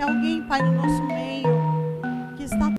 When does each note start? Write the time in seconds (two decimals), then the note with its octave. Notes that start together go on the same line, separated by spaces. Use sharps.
0.08 A#3
0.60 E3
0.84 D4
1.10 E5
1.44 D#3
2.04 B3
2.52 G#3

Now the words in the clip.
alguém, Pai, no nosso meio, que está